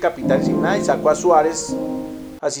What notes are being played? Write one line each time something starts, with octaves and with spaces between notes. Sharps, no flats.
E3 F#3 G#3 C4 D4 E4
G3 A3 F4 G4 C5
A#4 C#5
C4 D#4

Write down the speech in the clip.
capitán, sin nada, y saco a Suárez Así